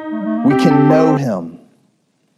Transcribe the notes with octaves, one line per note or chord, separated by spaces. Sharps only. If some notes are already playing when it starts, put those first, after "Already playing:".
Already playing: D#4
A3
G3
A3
A#3
C4 G4
A4
C5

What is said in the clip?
We can know Him.